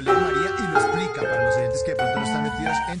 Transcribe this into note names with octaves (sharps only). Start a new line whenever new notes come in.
F#4 G4 E6
G#4 A4 F#5 F6
A4 C5 G6
F#5
A3 B5
G5 A#5